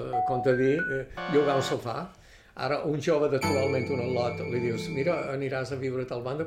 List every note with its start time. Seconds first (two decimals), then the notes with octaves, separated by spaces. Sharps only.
0.13 F#5
0.51 G6
0.79 F#6
1.17 F3 C#5 D5 F#5
3.41 G2 E3 A4 C#7 D7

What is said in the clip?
com te dir, eh, llogar un sofà, Ara, un jove d'actualment un al·lot li dius mira, aniràs a viure a tal banda